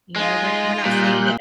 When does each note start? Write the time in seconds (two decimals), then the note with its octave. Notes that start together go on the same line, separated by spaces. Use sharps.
0.16 G#3 D#4 F4
0.86 A#2 G3 F#6 G6